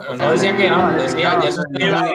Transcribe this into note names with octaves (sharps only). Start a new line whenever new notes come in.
C#2 B2 G#3 B3 F4
F#4
G4
F#4
F#1 E2 C3 D#3 F4
D3 F3 F#4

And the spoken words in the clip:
no decía que no, decía eso